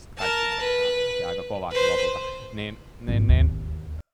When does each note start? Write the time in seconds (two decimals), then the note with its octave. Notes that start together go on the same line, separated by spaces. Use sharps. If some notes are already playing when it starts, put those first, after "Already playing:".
0.17 A#4 A5
0.59 B4
1.70 B4 C5
3.08 G#1
3.29 D#2